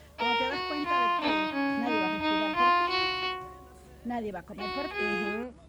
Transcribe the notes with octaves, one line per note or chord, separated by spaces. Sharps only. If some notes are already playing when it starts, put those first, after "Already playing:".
A#4
F#4
F4
D#4
C#4
D#4
D#4
F4
F#4
F#4
G#4